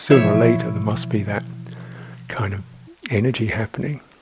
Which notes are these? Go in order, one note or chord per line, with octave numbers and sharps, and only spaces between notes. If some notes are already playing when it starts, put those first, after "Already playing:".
B2 E3 F3 E4 C#5 E5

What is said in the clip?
Sooner or later, there must be that kind of energy happening.